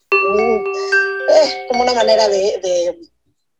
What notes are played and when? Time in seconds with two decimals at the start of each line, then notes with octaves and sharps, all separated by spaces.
0.12 G4
0.39 F#5
0.66 G4
0.92 G4 G6
1.20 C5
1.46 F#5
1.74 F#5
2.00 C5